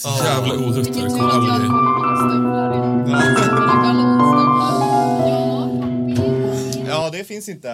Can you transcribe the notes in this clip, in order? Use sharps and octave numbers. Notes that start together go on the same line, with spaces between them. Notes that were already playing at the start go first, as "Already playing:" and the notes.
C3 E6
B3
C3
B3
B2 D6
B3
C3 D6
C6
B3 D6
E6
B2 E6
B3
B2
B2
F6
C3 G#6
E6
A3
D6
B2 C6
B3
D3 C6
D6
D3 C6
C3 F5
G#5
B3 F5
C3 E5
B3
B2
B2
C3
G#3
C3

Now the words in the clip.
Så jävla oruttad, Vilken det tur att jag aldrig... på mig mina stövlar idag. Ja. Mina galonstövlar. Ja, papper, papper. Ja, det finns inte.